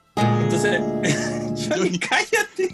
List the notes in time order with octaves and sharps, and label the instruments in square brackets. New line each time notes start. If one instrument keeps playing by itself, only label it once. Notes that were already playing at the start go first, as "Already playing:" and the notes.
[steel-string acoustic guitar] D2 A#2 G#3 G#4